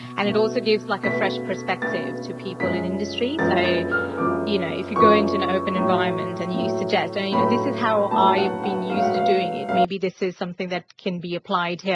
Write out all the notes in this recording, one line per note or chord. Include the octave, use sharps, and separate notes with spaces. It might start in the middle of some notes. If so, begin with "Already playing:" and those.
Already playing: B2
B2 A3
B2 A3 B6
B2 A3 A6
F#2 F3 G#3 B6
F#2 F3 G#3 A6
A6
F6
F#2 F3 G#3 D6
F#2 F3 G#3 C#6
A2 F#3 A3
A2 F#3 A3
A2 F#3 A3 B5
A2 F#3 A3 A5
F#5
F#5
G#2 F#3 A3 F5
F#5
F5
F#3 F5